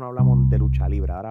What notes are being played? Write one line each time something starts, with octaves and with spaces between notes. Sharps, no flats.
C2